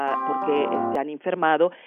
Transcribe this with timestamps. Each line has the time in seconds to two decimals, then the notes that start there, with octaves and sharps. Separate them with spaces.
0.07 C4 G4
0.41 G3
0.56 A#2
0.75 G#2